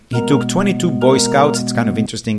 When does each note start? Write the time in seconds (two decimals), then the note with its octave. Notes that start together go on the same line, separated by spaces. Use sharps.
0.13 B2 G#3 B3 A#4 A#5
1.01 A#4 A#5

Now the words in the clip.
He took 22 Boy Scouts. It's kind of interesting.